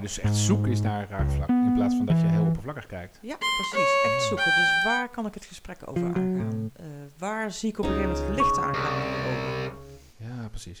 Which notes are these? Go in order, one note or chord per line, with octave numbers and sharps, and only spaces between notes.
G#2
C#2
B3
E3
C6
C#5
G5
F3
F#3
A2
C#2 C#3 D#4
C#2 C3 C#6
C2